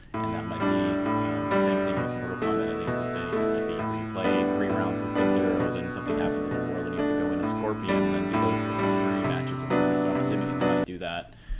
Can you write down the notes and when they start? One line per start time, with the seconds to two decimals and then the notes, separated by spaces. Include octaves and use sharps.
0.14 A2
0.60 G3 D4
1.06 A2
1.51 G3 D4
1.97 B2
2.42 A3 E4
2.87 B2
3.33 A3 E4
3.79 A2
4.24 G3 B3 D4
4.69 A2
5.15 G3 B3 D4
5.60 B2
6.06 A3 D4
6.51 B2
6.97 A3 D4
7.43 A2
7.88 G3 D4
8.33 A2
8.78 G3 D4
9.24 C3
9.70 F#3 B3 D4
10.15 C3
10.61 F#3 B3 D4